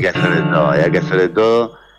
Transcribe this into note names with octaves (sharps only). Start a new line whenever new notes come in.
D3 D#3 F3 F#3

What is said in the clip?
que hacer de todo, había que hacer de todo,